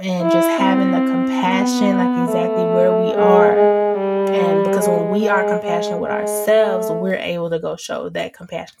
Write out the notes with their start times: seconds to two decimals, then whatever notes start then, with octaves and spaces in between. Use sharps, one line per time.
0.22 E4
0.63 C4
1.46 B3
2.30 A3
3.14 G#3
3.55 G#3
3.98 G3
4.81 G#3
5.23 G#3
5.65 G#3
6.06 G#3
6.48 A3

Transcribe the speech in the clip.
And just having the compassion, like exactly where we are. And because when we are compassionate with ourselves, we're able to go show that compassion